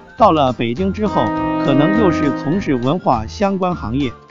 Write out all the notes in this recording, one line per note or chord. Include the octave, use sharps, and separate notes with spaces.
E3 C4 D#4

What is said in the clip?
到了北京之后，可能又是从事文化相关行业，